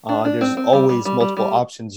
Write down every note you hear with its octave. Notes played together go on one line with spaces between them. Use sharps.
D4
D4
C4
C4
G3
G3
G3
G3
G3